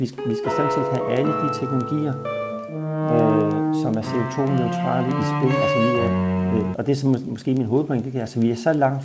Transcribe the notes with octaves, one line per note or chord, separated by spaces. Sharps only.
G#4
F4 B4 E5 A#5
D#4 C#6
A2 E6
D5
D#3
C3
F3
D3
C#5
F#2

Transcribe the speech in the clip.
Vi skal, vi skal sådan set have alle de teknologier, øh, som er CO2-neutrale i spil. Altså vi er, øh, og det er som måske min hovedpoint, det er, altså vi er så langt